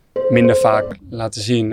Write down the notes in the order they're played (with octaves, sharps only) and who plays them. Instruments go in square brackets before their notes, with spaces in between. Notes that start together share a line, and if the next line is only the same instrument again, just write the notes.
[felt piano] C5
C5
D5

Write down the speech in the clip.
minder vaak laten zien.